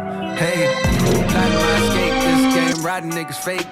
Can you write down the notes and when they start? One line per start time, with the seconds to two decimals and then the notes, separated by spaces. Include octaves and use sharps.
0.24 C5 B6
0.80 A2 C3 F3 F#3 G#3 A#3
1.22 G#2 A#4 D#5 D6 G6
1.83 C4 G5 C#6